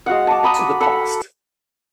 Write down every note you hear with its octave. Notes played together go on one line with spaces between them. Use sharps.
G#3 F#4 F5 F#5
A5 D6
A#5 B5 D#6
D6
A4 F#5 B5